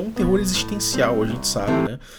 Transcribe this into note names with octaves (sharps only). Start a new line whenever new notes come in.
B2 B3
A2
G3 C4
C2
C3 E3 A3 C4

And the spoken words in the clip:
um terror existencial, a gente sabe, né?